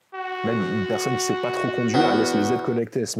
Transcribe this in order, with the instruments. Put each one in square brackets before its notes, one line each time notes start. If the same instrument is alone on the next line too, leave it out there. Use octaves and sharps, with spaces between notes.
[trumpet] F#4
[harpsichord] E2 B3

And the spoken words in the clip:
Même une personne qui sait pas trop conduire, elle laisse les aides connectées, elle se